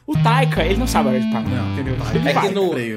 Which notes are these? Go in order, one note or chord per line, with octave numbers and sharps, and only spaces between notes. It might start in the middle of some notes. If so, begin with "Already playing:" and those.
D#3
A1
A3
G2
D#1
E3